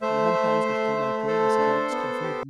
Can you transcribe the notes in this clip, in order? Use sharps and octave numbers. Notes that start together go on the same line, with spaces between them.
A3 C5 E5
A3
A3
A3
A4 C5
D4
B3
G4